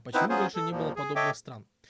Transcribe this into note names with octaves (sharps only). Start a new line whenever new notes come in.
B3 C4 D#4 E4 B4 C5
F#3 B3 C#4 F4 G#4 C5
A4
D#2 A#2 F3
G#4
A4 C#5 D#5 E5 G5 D6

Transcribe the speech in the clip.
Почему больше не было подобных стран?